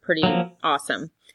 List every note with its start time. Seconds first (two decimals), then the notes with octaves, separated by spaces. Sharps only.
0.23 F#3
0.26 A#3
0.29 F3